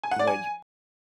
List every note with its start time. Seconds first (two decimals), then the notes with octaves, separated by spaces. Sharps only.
0.03 G#5
0.11 F#5
0.19 D5
0.27 G#5